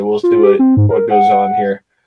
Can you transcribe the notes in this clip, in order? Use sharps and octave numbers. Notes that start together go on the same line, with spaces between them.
F4
G4
C4
G#2
A#4
F#5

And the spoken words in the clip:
We'll see what what goes on here.